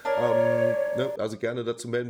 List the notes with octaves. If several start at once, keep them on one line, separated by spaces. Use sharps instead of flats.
D4 A#4 C#5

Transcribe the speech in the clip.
Ähm, ne, also gerne dazu melden.